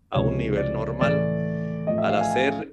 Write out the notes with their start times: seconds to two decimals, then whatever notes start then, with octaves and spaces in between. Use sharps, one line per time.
0.14 C#2 C3 F3 G#3 C#5
0.57 D5
1.01 A2 E3 A3 D5
1.87 A2 F3 A3 D#5
1.98 E5
2.10 F5
2.21 G#5
2.31 G#5